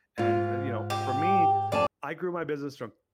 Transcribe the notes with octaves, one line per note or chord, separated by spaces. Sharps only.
G#2 F4
G4
F2 D5 G#5 A5